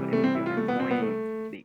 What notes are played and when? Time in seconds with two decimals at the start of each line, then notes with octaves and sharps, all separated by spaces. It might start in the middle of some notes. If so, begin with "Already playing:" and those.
Already playing: C3 E3 G3
0.13 A3
0.24 C4
0.35 E4
0.46 F4
0.57 A3
0.68 B3
0.80 C4
0.91 B3
1.02 A3